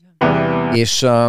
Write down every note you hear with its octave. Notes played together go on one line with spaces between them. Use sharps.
E2 C3 E3 G3 B3 B4